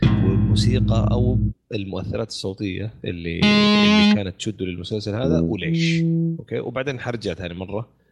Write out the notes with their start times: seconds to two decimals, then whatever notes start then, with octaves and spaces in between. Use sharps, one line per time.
0.02 A#1 G#2 C3 E3
3.42 G#3
5.23 E2
5.64 E3